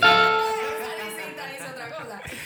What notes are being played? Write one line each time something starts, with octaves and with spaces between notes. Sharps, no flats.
A4 F5